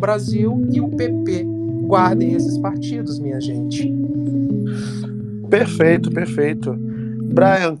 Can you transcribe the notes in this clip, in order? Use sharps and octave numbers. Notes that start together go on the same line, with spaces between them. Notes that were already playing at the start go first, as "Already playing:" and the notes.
Already playing: B2
A2 A3
B3
A2 C#4
D4
D4
A2 E4
A2
B2
G#3
B2 A3
B3
C#4
B2 D4
B2
B2
B2
B2 C#4
D4
B2
C#4
B2 G#3
B2
A2
E3
B3
B2 A3
B2
B2
B2
E3 B3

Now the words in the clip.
Brasil e o PP, guardem esses partidos, minha gente. Perfeito, perfeito. Brian,